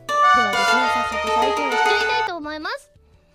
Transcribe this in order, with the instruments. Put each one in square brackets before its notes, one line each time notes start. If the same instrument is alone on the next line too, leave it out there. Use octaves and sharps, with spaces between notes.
[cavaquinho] D5
[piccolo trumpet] F#5
[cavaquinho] B4 [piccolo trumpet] F5
[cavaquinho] A4
[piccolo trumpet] D#5
[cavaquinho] A#4 [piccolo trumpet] D#5
[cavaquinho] A4
G#4
A#4
[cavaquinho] A4 [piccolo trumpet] F#5
[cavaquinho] G#4
A4